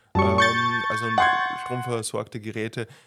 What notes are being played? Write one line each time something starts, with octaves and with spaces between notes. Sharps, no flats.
F#2 G3 A5 C#6
C#6 G6 A6
F#5 C6 G#6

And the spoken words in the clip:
ähm, also stromversorgte Geräte